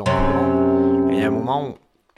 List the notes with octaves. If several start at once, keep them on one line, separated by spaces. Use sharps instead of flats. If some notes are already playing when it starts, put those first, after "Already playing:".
F#2 C3 C#4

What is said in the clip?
en plus grandes. Et il y a un moment où